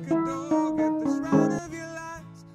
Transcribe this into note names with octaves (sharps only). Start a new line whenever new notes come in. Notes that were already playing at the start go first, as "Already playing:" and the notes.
Already playing: E3
E4
D#4
D#4
C#4
D#3 G#3 C4 C#4